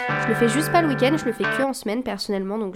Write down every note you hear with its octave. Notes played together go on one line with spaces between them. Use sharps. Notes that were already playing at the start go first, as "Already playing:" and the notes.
Already playing: B3
D2 D3 G3
D3 A3